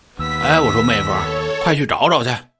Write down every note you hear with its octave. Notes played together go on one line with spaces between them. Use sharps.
D#2 B3 E6 B6
A4 C#5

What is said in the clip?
：“哎，我说妹夫，快去找找去。”